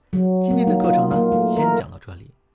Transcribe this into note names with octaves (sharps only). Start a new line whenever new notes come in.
F#3
A#3
D#4
F4
A#3
A3
A#4